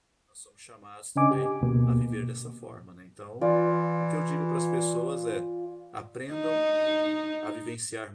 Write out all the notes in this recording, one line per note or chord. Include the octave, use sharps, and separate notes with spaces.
C#3 C#4 D4 D#5 G#5 D6
G4
D2 B2 A#3
E3 F4 D5
D#4